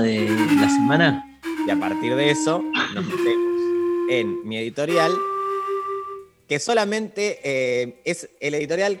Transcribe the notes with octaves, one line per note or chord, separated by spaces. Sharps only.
F4
E4
D#4
D4
C#4
E4
D#4
D4
D#4
F#4
F4
G4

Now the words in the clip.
de la semana? Y a partir de eso nos metemos en mi editorial, que solamente eh, es el editorial